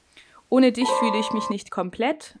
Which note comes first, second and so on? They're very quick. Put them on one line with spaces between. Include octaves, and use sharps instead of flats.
B5 A5 C5 D5